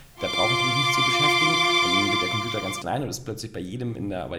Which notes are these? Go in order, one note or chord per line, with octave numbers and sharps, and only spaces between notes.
F4 C6 D6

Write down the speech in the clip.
da brauche ich mich nicht zu beschäftigen. Und dann wird der Computer ganz klein und ist plötzlich bei jedem in der, bei